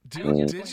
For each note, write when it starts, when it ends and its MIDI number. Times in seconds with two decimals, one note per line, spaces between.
0.24 0.48 38